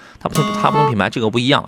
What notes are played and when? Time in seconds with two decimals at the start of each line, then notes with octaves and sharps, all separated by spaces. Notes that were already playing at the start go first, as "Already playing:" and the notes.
0.35 G#3 C#6
0.74 A4